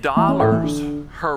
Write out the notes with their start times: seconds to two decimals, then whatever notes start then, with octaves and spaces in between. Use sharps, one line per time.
0.16 E3
0.28 C#4
0.40 A2
0.52 E3
0.63 D3